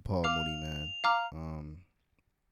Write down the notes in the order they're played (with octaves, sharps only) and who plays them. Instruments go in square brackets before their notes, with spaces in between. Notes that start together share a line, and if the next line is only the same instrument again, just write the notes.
[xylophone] F5 D6 F6 [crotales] F7
[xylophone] F5 A#5 D6 F6